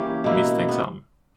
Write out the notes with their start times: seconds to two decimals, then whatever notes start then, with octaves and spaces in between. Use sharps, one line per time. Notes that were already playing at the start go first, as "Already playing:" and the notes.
Already playing: E3 A#3 C#4 G4
0.24 B2 A#3 E4
0.69 B3